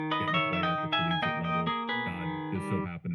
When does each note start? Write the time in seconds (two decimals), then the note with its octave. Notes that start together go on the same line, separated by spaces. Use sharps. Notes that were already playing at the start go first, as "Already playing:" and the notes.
Already playing: D#3
0.11 B4 D#5
0.28 D#5
0.33 D#3 C#5 E5
0.53 E5
0.63 D#5 G5
0.78 D#3
0.92 E5 G#5
1.11 G#5
1.22 A#3 D#5 G5
1.44 D#5 G5
1.67 A#3 G#4
1.89 G#4 B4
2.11 D#3
2.55 G3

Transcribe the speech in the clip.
getting to play it at the collegiate level. Mm. God just so happened